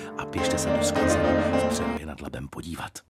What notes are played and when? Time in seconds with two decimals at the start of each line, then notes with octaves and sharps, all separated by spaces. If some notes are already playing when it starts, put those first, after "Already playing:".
Already playing: G2 D3 A3
0.37 F2 D#3 A3 C4
0.67 A#3 D4
0.95 F2 D#3 A3 C4 D#4
1.09 D4 F4
1.24 C4 D#4
1.38 A#3 D4
1.53 A#2 A3 C4
1.82 A#3